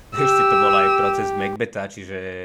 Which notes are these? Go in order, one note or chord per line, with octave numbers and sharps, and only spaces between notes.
G4 E6